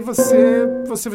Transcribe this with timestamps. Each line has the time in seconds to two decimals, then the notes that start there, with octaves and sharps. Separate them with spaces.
0.18 B3 C5